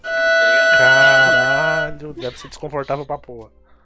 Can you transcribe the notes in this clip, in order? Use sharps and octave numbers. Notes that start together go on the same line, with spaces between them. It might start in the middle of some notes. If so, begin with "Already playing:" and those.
E5 F#6